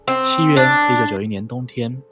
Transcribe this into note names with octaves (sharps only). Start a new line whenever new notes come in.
C4
D4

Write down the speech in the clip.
西元一九九一年冬天，